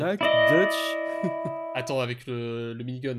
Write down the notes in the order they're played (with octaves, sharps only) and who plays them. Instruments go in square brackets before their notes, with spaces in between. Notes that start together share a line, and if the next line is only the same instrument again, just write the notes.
[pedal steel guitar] E4 D5 D#5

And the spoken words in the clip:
Mac, Dutch. Attends, avec le, le minigun.